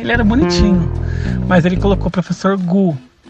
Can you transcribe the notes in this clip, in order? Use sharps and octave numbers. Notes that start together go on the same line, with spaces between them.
D#1
F3
E1
B1
G#1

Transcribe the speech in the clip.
Ele era bonitinho. Mas ele colocou professor Gu.